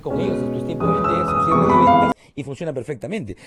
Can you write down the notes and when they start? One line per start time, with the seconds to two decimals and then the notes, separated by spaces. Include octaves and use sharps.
0.10 B2 G#3 C#4
0.80 E3 G#3 C#4 D#6
1.04 E6
1.28 D#6
1.51 C3 E3 G#3 B3 C#6
1.70 B5
1.87 F5